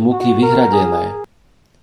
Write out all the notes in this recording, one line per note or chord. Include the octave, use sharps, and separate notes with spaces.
F#4
A#4
G#4